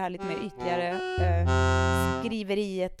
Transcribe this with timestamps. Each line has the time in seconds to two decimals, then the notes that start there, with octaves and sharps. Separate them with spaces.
0.18 G3
0.58 B2
0.91 F#4
1.18 F2
1.46 C3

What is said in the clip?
här lite mer ytligare eh, skriveriet